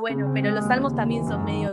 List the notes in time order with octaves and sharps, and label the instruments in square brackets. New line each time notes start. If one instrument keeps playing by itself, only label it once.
[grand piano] C#3
C4
G#3
D#2
C#3
D#2
E3
F#2
D#3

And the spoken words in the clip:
bueno, pero los salmos también son medio,